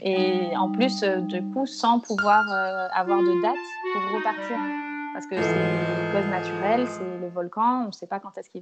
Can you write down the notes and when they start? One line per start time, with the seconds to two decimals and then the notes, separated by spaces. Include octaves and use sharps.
0.13 G3 D#4
2.18 F6
3.07 F4
3.54 A5
3.84 F#4
4.14 D#4
4.37 G3
4.56 D4
5.37 G#2 E3 F3 G#3 A3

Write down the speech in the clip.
Et en plus, euh, du coup, sans pouvoir avoir de date pour repartir. Parce que c'est cause naturelle, c'est le volcan, on ne sait pas quand est-ce qu'il